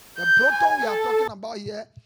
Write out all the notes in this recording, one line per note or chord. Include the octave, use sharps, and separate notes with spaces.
G6
G#5
A4